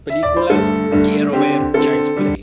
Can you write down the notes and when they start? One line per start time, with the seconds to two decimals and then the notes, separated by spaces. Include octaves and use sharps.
0.10 E5
0.23 D5
0.36 C5
0.50 G2 D3 A3 A4
0.91 G2 D3 A3
1.33 D3 C4 G4
1.74 D3 C4 A4
2.16 D3 G3